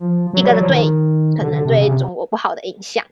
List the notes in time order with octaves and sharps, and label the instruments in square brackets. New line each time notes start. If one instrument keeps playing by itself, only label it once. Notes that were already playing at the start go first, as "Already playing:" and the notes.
Already playing: [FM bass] F3
F#3
G3
F#3
F3
D#3
D3
D3
C3
C#3
C3